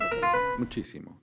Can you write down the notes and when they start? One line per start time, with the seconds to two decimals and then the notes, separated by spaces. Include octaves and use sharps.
0.01 E5
0.12 A#4
0.23 F4
0.34 B4